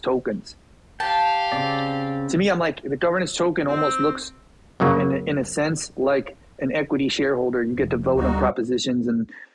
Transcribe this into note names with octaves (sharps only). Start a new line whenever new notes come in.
G4 F5 G5 A5
C#3 C4 D5
C4
F#2 C#3 F#3 A#3
F1
D2 G3 A#3 D#4 F#4